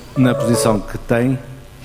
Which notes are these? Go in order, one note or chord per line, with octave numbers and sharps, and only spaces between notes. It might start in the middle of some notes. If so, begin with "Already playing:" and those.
D5
C#3 C#5 E5
C#5
B4 D5
A4 C#5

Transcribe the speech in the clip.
na posição que tem,